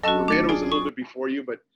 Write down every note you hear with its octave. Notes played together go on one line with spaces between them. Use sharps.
F#3 C#4 F#4 A4 D#5 A5
A2 D#3 D4 D6 A6 C#7
D4 F4 G#4 D7
C#6